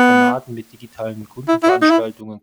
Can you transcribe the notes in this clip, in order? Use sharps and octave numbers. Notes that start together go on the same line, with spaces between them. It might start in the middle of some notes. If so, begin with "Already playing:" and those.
Already playing: B3
E4
E4
F#4
D#4
E4